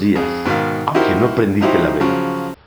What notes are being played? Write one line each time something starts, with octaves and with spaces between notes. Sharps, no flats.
F2 G#4
G#2 B2 D#3 F5
D#4 E4 F#4 G4 A#4 C5
F3 F#3 D#4 E4 G4 C5
C#3 F3 F#3